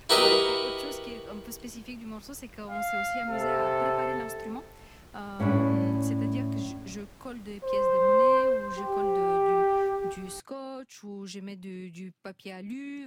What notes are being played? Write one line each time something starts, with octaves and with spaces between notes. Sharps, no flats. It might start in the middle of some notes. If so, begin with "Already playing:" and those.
E4 F#4 G4 A#4 B4 D#5
F5
C3 A4
A2 C#4 D4 E4
C5
G4